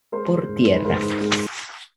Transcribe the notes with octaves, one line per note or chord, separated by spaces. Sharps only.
G#3 A#4 C5
G#3
G#2
G#2
B4
G#2 A#4 C5
G#2
G#3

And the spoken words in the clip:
por tierra.